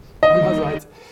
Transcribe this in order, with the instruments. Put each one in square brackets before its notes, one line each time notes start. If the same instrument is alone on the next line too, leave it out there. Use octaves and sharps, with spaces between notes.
[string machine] D#2 D#3 G3 [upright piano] D#5